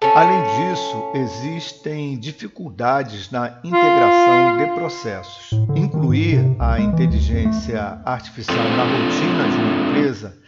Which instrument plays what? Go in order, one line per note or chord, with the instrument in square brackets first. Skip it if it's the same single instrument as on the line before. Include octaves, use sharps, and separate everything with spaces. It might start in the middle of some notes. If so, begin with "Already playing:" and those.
[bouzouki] A3 C#4
[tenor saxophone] F4
[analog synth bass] A2
D3
D#3
G#2
C3
C2
G#3
E3
D2
F2
A3
[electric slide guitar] G#3 A3 C4 D4 F4 A4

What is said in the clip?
Além disso, existem dificuldades na integração de processos. Incluir a inteligência artificial na rotina de uma empresa